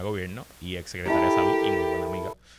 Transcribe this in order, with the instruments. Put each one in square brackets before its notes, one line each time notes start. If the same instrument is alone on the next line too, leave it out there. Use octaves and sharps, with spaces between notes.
[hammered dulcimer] E4 A4 A#4 [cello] G4